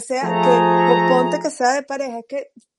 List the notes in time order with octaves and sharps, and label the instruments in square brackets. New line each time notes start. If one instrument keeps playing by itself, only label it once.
[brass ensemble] F3 A3 G#4 A#5